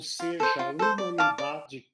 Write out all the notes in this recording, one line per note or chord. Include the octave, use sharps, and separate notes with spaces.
F4
A4 C5
F4
A4 C5
D5
F5 A5 D6
D5